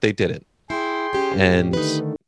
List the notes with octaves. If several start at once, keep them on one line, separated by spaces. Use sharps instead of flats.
E4 G#4 G5 C6
C#4 G4
A2
D3 D#3 A3 D#4 B4